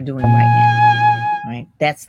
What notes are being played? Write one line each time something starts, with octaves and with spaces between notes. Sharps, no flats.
A#2 G#5